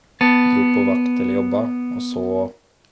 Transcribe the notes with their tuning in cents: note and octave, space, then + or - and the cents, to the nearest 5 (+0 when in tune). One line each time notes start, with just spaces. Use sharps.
B3 +0 A5 +0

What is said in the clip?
dro på vakt eller jobba, og så